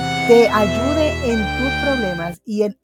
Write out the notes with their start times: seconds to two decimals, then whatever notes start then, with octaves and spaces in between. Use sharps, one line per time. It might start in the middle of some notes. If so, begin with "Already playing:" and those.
Already playing: E2 C3 E3 F#5
0.51 E2 B2 E5
1.34 D2 D3 G5